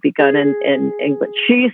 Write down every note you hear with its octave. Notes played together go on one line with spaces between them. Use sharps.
G#4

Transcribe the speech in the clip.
begun in, in England. She